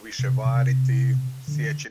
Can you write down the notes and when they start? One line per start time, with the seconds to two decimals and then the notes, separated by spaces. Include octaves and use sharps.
0.19 C3
0.45 C3
1.48 D3